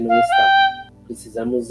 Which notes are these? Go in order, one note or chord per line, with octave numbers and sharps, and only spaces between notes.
F5
F5
G5